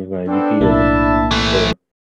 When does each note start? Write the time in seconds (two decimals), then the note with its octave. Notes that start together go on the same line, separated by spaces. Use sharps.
0.28 B3 C4 D4 A4
0.61 B1 A2 A#3 E4 E5 A5
1.31 E3 A3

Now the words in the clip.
не знаю, VP это типа